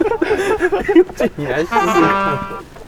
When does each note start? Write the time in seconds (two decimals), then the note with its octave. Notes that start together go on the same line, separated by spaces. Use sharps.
1.72 A#3
1.79 G4
1.86 A3
1.94 G4
2.01 G3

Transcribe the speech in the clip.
你来试试看。